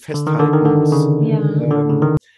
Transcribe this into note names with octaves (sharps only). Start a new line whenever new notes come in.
D3
D#3
D3
D#3
D3
C#3
D3
C#3
D#3